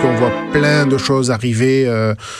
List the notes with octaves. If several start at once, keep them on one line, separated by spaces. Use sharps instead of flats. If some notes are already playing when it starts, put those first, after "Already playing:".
Already playing: E3 A3 D4
C5
G3 C4 B4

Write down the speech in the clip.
qu'on voit plein de choses arriver euh,